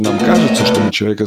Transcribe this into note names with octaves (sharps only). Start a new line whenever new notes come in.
C#3 D#4 F4
A3 B3 F#4
D#2 A3 C4 C#5 D#5 E5
F2 C3 A3 D#4 A4 B4
A2 F3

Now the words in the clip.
нам кажется, что мы человека